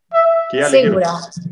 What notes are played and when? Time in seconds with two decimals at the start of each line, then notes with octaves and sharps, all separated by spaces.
0.13 E5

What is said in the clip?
Και σίγουρα.